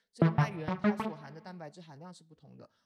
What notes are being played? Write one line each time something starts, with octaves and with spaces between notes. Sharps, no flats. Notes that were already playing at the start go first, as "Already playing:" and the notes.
E3
D3
F#3
G#3
A3